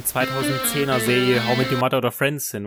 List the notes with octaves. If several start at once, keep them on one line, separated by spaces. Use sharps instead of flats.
C4
D4
C4
A#3
A3
G3
A3
C4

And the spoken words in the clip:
2010er Serie How Met Your Mother oder Friends sind.